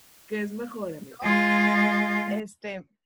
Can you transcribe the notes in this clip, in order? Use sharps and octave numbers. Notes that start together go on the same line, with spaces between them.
G#3 F4